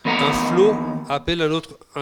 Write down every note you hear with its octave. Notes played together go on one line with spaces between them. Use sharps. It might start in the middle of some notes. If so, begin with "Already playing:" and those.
D#2 B3 A#4 F5 F#5 A#5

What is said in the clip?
un flot appelle un autre,